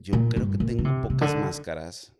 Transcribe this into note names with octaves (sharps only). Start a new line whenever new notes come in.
A#2
G2
A#2
D3
C3
C3
D3